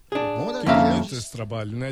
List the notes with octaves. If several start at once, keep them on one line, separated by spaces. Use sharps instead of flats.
D4 G#4
F2 A#3 C#4 E5 F5 A#5